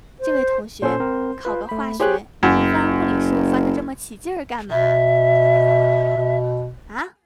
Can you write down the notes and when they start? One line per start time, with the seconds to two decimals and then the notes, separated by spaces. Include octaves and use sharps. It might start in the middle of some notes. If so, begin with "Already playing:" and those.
0.20 C5
0.82 A#2 C#4 A4 C5
1.00 C4 A#4
1.45 F4 B4
1.69 A3 B5
2.00 G4 G#4 C5 C#5 F#6
2.43 F#1 F#2
4.71 B2 E5
6.17 B2